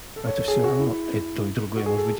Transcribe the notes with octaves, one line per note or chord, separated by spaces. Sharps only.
A4
C#5
A4
G#4
F#4
E4
F#4
G#4
A4